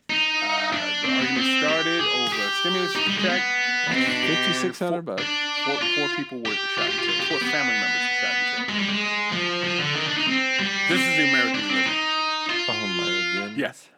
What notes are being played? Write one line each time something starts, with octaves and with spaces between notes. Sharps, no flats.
D#4
D4
C4
B3
C4
G4
G#4
G4
D#4
G3
G#3
B3
C4
D4
G4
D4
F4
G4
F4
G4
F4
F4
G4
G4
B3
G#3
G3
G#3
F3
F3
D3
D#3
D4
D#4
C4
G3
C4
D4
C4
D#4
F4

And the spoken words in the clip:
Uh, the argument started over a stimulus check. and fifty six hundred bucks. Four four people were shot and killed. Four family members were shot and killed. This is the America we live in. Oh my goodness. Yes.